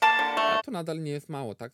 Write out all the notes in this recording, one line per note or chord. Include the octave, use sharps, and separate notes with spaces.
A#3 A5
D3
A3